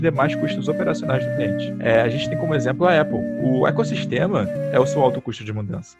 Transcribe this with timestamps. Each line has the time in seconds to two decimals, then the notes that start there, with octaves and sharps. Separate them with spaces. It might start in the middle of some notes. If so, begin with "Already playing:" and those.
Already playing: B2 G3 A#3
0.16 D5
0.22 D4 D#5
0.51 G3
0.66 D5
0.80 A#3
1.03 D#5
1.09 B2 D5
1.38 D4
1.67 G3
1.95 A#3 D#5
2.06 D5
2.16 D#5
2.25 B2
2.53 D4
2.82 G3 D5
3.10 A#3
3.40 D3
3.69 D3
3.97 G3
4.26 A#3
4.44 D5
4.55 D3 C#5
4.84 D3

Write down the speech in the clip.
demais custos operacionais do cliente. É, a gente tem como exemplo a Apple. O ecossistema é o seu alto custo de mudança.